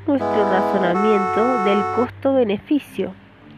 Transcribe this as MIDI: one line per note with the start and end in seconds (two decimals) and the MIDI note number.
0.19 0.91 56
0.19 0.91 59
0.19 0.91 64
0.94 2.04 66
0.94 2.04 69